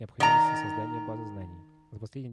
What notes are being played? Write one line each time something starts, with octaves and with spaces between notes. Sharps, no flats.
D#3 A#5